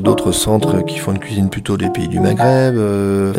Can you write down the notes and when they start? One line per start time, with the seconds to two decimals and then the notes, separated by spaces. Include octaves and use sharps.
0.03 D4 D#4 F4 C#5
0.60 D3 E3 D4 G#4
1.83 F4 F#5
2.17 F#3 F#4 F#5
2.39 D5 F5 G#5 A#5 F#6 A6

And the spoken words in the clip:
d'autres centres qui font une cuisine plutôt des pays du Maghreb, euh,